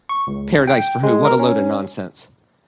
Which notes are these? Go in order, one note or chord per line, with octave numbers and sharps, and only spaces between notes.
C#6
C#2
G5
G#3
A#4
C#4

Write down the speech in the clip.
Paradise for who? What a load of nonsense.